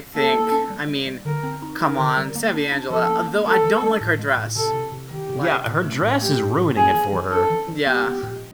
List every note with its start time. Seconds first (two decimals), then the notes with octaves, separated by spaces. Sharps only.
0.15 A#3 A4
0.34 A#3
0.52 C#4
0.70 G3
0.89 G3
1.07 G3
1.25 D3 A#4
1.44 C4
1.62 D#4
1.81 D#4 A#4
1.99 D3
2.17 G3
2.36 A#3
2.54 D4
2.72 D4
2.90 F3 A4
3.10 A#3
3.27 A#3
3.45 G#3 A4
3.64 E3
3.82 G#3
4.01 A2
4.19 G#3
4.37 A2
4.56 C3 A4
4.75 C3
4.92 C3
5.11 D#3 G4
5.29 C3
5.47 C3
5.66 A2
5.84 A3
6.02 A2
6.21 A3 G4
6.39 A2
6.58 A2
6.76 A#3 G#4
6.95 E3
7.13 E3
7.31 D4 A4
7.50 E3
7.68 E3
7.86 B3 G4
8.04 B3
8.23 A#2